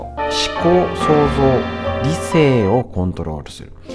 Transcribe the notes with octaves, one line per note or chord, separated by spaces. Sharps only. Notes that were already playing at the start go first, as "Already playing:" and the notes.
D4 A4 D5 D#5
F2 C#4 G4 A5 C#6
A1 A#3 C4 D6
B4 D#5
C#5 D#5 C#6
C#5 B5